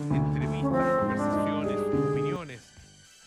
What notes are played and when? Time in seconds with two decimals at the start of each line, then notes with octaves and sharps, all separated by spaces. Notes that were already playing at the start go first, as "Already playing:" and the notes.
Already playing: D3
0.11 D2
0.41 A3
0.62 C#4
0.71 F3 C4
1.01 G#2
1.18 D4
1.33 D#4
1.62 G3 G#4
1.93 D3